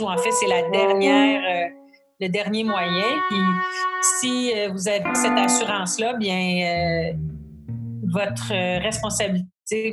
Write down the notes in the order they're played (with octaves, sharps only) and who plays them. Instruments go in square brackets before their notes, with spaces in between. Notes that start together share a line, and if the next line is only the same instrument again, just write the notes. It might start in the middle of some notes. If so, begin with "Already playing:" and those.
[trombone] B4
G3
C#4
[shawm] F#4 [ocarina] C#6
[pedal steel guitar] B3 D4 F4
[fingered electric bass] E2
D#2
D2
A#2
A#2
D2
A#1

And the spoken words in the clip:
Ou en fait, c'est la dernière le dernier moyen. Puis si euh, vous avez cette assurance-là, bien euh, votre responsabilité,